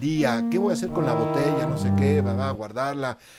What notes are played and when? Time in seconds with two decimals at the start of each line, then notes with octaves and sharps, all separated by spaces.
0.17 A#3
0.92 D#3 E4
1.73 G2 G3